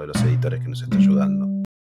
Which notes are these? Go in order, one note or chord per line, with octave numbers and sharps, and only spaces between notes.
B2
G3